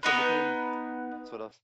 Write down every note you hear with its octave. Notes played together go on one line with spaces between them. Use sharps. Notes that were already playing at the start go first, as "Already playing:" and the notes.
B3 D#4 B4